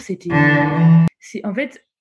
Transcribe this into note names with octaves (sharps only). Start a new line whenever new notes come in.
D3
E3